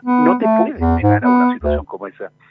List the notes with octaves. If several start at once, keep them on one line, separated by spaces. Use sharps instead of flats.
B3
A3
E2
G#2
B3
D2